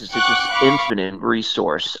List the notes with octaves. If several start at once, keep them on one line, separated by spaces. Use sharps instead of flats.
F#5 G5 C#6 D6 F#6
F5 B5 C#6 D6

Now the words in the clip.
is it's just infinite resource.